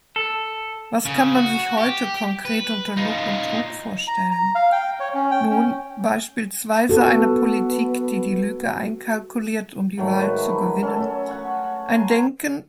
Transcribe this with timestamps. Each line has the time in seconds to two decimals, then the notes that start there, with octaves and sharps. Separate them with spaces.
0.16 A4
1.05 C#3
1.35 F#4
1.78 G4
2.45 B4
2.97 D#4 F4
4.08 A#5
4.31 A#5
4.55 F5
4.72 G5
5.00 C#5
5.14 C#4
5.31 G5
5.51 C#4
6.89 B3 F#4 A4
9.97 G#2 D#3 F#3 A3
10.20 B4
10.83 C#4 A4
11.28 F#5 C#6
11.94 G#5 A#5 C6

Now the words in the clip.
Was kann man sich heute konkret unter Lug und Trug vorstellen? Nun, beispielsweise eine Politik, die die Lüge einkalkuliert, um die Wahl zu gewinnen, ein Denken,